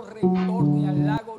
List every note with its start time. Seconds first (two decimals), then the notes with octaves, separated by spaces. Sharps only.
0.23 F#3
0.59 D3
0.97 D3